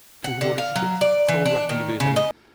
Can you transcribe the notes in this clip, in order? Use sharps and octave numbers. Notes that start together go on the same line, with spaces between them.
F#5
D3
F5
F#3
D5
E3
D4
D#3
C#3
D#5